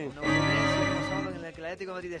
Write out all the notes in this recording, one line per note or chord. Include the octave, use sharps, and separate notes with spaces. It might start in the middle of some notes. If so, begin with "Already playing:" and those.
G#1 D3 C#4 D#4 D5 B6